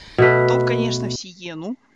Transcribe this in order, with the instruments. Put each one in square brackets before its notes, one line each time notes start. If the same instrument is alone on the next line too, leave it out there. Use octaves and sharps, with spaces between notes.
[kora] B2 A3 B4